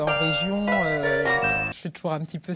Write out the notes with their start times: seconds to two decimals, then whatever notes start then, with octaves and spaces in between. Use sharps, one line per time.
0.07 A#4 D5 F5 G5
0.68 B4 E5 F5 B6
1.03 A#4 C#5 D5 A6
1.25 F#3 G3 A#3 A#6
1.42 G#1 G6 E7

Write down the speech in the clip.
en région. je fais toujours un petit peu